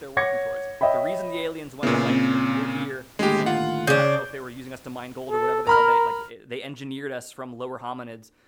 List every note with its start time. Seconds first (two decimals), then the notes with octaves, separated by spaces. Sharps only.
0.17 C#5 F#5 D6 G#6 A#6 C#7
0.81 C#5 D#5 E5 G5 B5
1.83 A#2 C#3 B3 E4
2.10 C4
3.19 D#2 A2 D3 G#3 G4
3.46 F4 F#5
3.87 C#3 D4 G6
5.30 A4
5.67 A#4 A#5 B5 F6